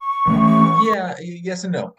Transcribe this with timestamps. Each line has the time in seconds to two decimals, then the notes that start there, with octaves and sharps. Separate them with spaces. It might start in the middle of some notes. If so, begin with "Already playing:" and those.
Already playing: C#6
0.28 E3 A3 C#4